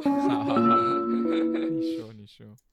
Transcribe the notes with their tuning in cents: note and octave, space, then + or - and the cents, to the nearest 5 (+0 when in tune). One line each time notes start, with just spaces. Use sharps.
C#4 +25 C#5 +35
A#3 +0 F4 +0 E6 +5
E4 -20 B4 +5